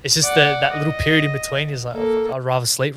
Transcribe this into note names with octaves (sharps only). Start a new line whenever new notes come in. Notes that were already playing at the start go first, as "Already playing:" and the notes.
D5 F#5
D#5
A#3 A4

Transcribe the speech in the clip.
It's just the that little period in between is like, oh, fuck, I'd rather sleep